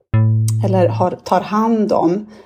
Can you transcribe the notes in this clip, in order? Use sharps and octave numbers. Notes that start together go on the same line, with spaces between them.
A2